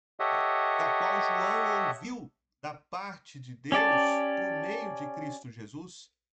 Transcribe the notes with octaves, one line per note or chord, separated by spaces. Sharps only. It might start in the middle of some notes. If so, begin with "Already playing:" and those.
G4 A4 C#5 D#5 E5 F#5
C#4 G4 D5 A5